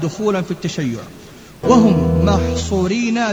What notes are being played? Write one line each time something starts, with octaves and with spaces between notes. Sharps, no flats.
E2 A#3 B3 E4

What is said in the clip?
دخولا في التشيع. وهم محصورين